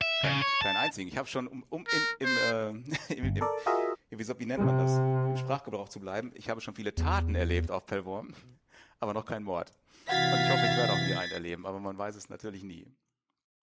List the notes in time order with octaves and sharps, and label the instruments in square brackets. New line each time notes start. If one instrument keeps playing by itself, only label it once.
[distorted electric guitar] E5
C#3
C#5
A5
[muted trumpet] A#4
C5
[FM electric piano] G1
A4 A#4 D5
F4 F#4 G#4 A#4 D#5 E5
[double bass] C3
[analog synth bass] E2
[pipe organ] C3 E3 [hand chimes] F#4 F#5 [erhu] F5 [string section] G#6 A6 B6